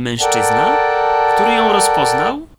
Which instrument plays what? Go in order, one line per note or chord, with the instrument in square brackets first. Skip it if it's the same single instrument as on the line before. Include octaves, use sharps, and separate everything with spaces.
[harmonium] A4 A#4 D5 F#5 G5 A5